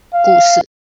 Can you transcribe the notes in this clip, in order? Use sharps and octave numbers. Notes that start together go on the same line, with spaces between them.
F5